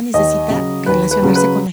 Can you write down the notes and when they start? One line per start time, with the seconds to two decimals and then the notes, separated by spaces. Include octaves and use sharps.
0.14 D#2 D#5
0.50 C#3 F#3
0.86 D#2 B4
1.11 B4
1.23 C#3 F#3
1.35 B4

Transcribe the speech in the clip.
necesita relacionarse con la